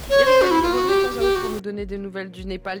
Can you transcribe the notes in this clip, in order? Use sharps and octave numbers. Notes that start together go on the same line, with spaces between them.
C#5
C5
F#4
E4
F4
F#4
G4
G4
F#4